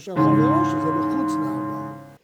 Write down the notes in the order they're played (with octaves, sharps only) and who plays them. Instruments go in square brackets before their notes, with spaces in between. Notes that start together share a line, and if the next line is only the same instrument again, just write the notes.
[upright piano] E2 G#2 C#3